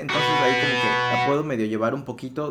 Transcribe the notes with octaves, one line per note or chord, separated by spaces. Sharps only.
F#4 B4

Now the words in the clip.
Entonces ahí como que la puedo medio llevar un poquito.